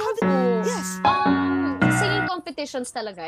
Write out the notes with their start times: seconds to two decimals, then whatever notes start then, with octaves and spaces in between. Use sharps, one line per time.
0.22 F#3
1.05 G#5
1.26 F#2
1.82 B1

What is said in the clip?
Ano po? Yes. Um, singing competitions talaga.